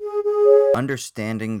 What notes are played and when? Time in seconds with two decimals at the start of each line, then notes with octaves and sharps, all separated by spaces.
0.01 G#4
0.24 G#4
0.45 C#5